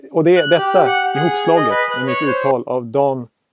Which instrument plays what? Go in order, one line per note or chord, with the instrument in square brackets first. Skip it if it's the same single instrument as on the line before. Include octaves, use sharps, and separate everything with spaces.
[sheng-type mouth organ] F#6
G4
F#5
G#4
D#5
B4
F#6
C#5
C5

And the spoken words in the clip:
Och det är detta ihopslaget med mitt uttal av Dan